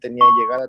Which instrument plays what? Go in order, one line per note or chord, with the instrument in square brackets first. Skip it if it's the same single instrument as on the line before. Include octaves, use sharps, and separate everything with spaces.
[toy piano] C#6